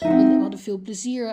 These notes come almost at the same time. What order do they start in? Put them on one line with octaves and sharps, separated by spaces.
E5 D#4 F#5 C4